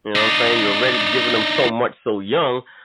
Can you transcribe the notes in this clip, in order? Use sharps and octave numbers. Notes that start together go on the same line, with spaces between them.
D4 D#4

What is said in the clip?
You know what I'm saying? You're ready to give them so much so young.